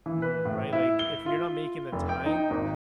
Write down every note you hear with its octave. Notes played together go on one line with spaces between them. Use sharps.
E3
B4
A2
E4
G7
F4
F1
G5
D#4
G#1